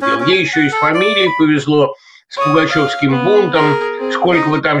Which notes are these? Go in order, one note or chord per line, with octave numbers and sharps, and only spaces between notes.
C#4
C#4
G#5
F#5
A4
D5
B5
C#5 D#6
F5
B3
G#4 A#4
C4 G#4
D#4 D#5